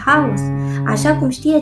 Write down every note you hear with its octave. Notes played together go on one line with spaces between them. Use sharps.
C#3